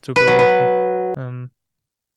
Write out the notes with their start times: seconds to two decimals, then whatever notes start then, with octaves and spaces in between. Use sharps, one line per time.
0.16 B4
0.27 F#3
0.39 B4